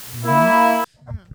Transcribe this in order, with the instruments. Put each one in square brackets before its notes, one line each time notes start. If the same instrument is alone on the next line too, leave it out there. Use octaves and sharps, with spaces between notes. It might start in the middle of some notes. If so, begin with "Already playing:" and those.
[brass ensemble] A#3 E4